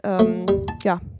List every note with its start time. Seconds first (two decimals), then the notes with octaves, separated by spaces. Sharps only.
0.19 A3
0.48 G3
0.68 A5